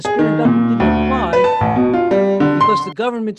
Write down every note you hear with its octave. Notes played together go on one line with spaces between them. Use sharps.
G#4
D#3
A#2
D2
B4
A5
A1
B2
F4
G3
D3
C6